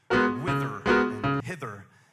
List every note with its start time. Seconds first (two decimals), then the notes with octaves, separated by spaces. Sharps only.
0.10 G#3 B3 F#4 A#4
0.48 C#3
0.86 G#3 B3 F#4 A#4
1.24 C#3